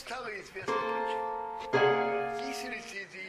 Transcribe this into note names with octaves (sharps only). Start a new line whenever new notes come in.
A#3 A4 C5
A#3 G#4 B4 C#5 D5 F#5